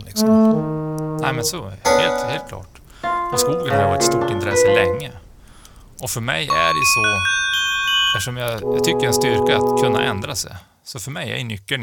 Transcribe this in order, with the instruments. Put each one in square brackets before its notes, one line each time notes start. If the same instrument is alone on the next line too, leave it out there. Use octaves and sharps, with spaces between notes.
[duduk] A3
D#3
[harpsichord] B3 C#4 D4 B4
[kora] F4
B3
C#3
A#2
D4
B4
F3
[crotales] C#6
D#7
F#6
G6
G7
F#7
[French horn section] B2 B3 G#4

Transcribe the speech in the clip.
Liksom. Nej, men så, helt, helt klart. Och skogen har ju varit ett stort intresse länge. Och för mig är det så, eftersom jag, jag tycker en styrka att kunna ändra sig, så för mig är nyckeln